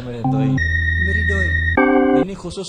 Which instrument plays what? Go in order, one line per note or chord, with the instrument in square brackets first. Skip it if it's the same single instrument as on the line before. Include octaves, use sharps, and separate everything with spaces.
[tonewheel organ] C#3 C4
E2 A#6
C4 D4 G4 C5 F#5